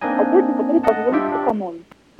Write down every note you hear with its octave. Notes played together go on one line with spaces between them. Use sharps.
A#3 C4 D4 D#4 D#5 G#5
D#5 F#5 A5
G3 D4 F4 G4 E5 G5
D4 G4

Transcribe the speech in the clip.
опять же, который позволит сэкономить.